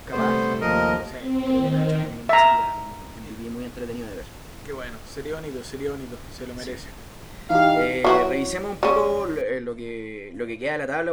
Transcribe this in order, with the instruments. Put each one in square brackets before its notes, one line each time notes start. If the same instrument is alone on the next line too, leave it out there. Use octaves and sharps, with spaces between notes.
[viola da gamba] C3 G3 A3 [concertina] B3 C5
[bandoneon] D#2 F3 [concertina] A#4 D#5
[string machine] C4
D#3
[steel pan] E5 A#5
[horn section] E3 F5 [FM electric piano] D#4 G4
[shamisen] F#3 E4 F#4
G3 C#4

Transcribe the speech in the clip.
capaz, así que Sí, creo que Nacho también sería un MVP muy entretenido de ver. qué bueno. Sería bonito, sería bonito. Se lo merece. Eh, revisemos un poco lo, eh, lo que, lo que queda de la tabla.